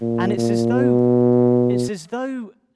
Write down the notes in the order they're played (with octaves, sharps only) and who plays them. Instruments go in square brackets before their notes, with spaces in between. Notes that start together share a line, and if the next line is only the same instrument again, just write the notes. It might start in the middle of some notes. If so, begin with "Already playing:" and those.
Already playing: [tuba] A#2
A#2
B2